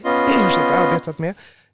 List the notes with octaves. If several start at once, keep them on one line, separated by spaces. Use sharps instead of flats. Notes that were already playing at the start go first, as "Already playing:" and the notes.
B3 C#4 F4 D#5 C6